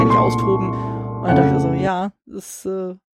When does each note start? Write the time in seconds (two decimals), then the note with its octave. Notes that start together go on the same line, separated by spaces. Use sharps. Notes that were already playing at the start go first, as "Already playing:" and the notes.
Already playing: C2 A#2 A3 C#6
0.10 C6
1.28 F2 C#3 A3 F#5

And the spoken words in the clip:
eigentlich austoben. Und dann dachte ich so, ja, das äh,